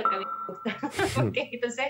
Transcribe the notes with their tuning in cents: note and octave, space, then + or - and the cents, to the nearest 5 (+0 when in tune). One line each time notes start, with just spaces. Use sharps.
E6 +40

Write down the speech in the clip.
lo que a mí me gusta. Entonces,